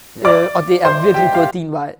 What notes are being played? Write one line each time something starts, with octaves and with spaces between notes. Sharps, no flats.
D5 D6
C5 C6
G4 G5
F5